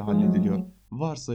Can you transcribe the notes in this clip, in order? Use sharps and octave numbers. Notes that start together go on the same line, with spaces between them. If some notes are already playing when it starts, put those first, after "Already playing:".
F3 F#3 G#3 A3